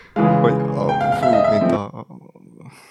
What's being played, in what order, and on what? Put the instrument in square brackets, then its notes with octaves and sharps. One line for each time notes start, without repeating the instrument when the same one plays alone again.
[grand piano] C#3 E3 G#3 [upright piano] F5
[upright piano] G5
F5
F5
E5
D#5
E5
[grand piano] F3 A3 C4